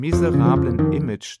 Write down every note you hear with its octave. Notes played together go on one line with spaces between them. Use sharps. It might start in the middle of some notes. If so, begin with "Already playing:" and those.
F2 F3
C#3
F3
F2
F2 D#3